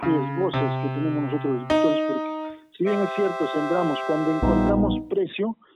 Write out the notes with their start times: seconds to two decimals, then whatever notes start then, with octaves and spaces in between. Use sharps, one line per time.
0.03 C#3
0.54 C3
1.70 D#4
2.86 G4 C5 E5
4.42 A#1 A#2 G3 B3 D#4